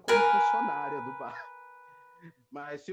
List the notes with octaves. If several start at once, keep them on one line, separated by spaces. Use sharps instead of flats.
A#4 B4 G#5